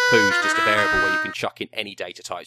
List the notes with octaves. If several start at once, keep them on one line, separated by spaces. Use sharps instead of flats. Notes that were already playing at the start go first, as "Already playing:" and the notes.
Already playing: B4
F4
D#4
E4
D#4